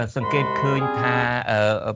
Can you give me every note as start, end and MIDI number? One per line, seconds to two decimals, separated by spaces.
0.22 0.76 36
0.22 0.76 48
0.22 0.76 56
0.22 0.76 66
0.22 0.76 83
0.22 0.76 84
0.78 1.22 55
0.78 1.22 60
0.78 1.22 61
0.78 1.22 65
0.78 1.22 68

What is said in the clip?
សង្កេតឃើញថា